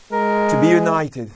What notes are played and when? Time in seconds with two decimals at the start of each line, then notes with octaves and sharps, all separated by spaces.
0.12 G#3 A#4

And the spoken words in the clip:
To be united.